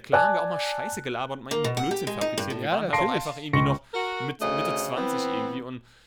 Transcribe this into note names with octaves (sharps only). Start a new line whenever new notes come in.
D5 G#5 A5 F#6
A#3
B2
F#5
G4
G#3
D#4
G2
A2
F5 A5 C6 A#6 C7 D7
C#2 C6 C#6 A#6 C#7
F#4 A#4
D2 C#3 A3 D#5
E3 B3 C4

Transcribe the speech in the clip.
Klar haben wir auch mal Scheiße gelabert und mal irgendwie Blödsinn fabriziert. Wir Ja, waren halt auch natürlich. einfach irgendwie noch mit Mitte 20 irgendwie und